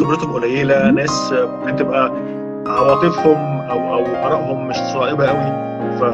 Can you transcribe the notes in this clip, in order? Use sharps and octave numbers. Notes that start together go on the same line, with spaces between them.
D#3 A#3 F4 A#5 C#6
D#3 A#3 F4
C3 G3 C4 D#4 C6 D#6
C3 G3 C4 D#4
C#3 G#3 D#4
C#3 G#3 D#4 D#6
C#6
C6 D#6
C3 F3 C4 F4 D#5 G5
C3 F3 C4 F4 D#5 G5
C5
C#5
D#5
F5
A#2 F3 C4 D#4 D#5 G5
G5
A#2 F3 C4 D#4 C#5 F5
A#2 G#3 C#4 F4 D#5 G5
A#2 G#3 C#4 F4